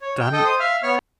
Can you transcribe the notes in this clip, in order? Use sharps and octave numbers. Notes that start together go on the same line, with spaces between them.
C#5
G5
A4 D#5 G5
C5 D#6
E5 F5 F6
B3 C#5 C#6 F6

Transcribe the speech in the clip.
Dann,